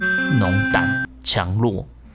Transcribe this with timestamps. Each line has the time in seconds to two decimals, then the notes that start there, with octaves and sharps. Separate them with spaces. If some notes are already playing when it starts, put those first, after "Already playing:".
Already playing: F#3 G6
0.18 C4
0.45 C4
0.71 C3